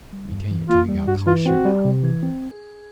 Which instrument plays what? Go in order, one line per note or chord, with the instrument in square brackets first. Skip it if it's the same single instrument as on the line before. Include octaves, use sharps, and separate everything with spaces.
[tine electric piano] G3
G2
E3
[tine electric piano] A#3 [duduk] F4
[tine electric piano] G3
[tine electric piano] G2 [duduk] F#4
[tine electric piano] E3 [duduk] F4
[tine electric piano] C4 [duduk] F#4
[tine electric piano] G3
C3
E3
C4